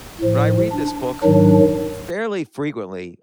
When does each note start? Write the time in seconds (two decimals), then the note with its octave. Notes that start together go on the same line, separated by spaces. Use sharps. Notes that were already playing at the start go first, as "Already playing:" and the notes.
0.21 A2 F3
0.72 D4
1.23 G#2 D#3 F#3 D4